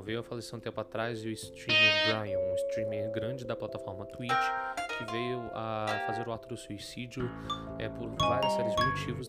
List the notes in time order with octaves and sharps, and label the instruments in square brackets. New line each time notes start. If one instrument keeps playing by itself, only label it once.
[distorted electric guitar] D#4
[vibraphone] C#5
[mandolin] C4 A#4 G5
F5
D#4 A#4
F4
A#3 E4 G4
[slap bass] A1
[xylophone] D6
[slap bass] F#2 D#3 C#4 [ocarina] D#5 [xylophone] G#5 C#6
[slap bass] G3 [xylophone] A#5
[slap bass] G1 G2 C#3 [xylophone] C#6 G#6